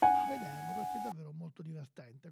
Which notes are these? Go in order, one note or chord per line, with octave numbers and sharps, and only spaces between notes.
F#5 G#5